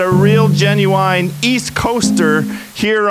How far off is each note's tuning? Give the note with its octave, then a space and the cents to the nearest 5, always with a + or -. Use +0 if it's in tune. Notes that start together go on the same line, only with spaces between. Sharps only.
D3 -10 G3 -15
G#3 +0 C4 +0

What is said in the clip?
a real genuine East Coaster here